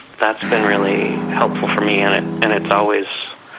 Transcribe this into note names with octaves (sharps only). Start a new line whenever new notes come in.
E2 G2